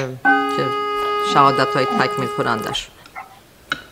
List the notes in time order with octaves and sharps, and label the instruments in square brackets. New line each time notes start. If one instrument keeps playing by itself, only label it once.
[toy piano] C#4 [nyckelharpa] G#4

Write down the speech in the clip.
که شهادت های تکمیل کنندش.